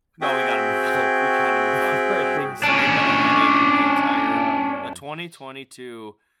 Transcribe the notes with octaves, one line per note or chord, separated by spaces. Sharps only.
C4 F#4 G#4 E5 G5
C#4 D4